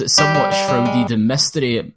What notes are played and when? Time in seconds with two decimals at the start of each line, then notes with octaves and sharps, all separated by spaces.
0.18 G3 G4
0.34 G3
0.51 G3
0.68 G3
0.85 G#3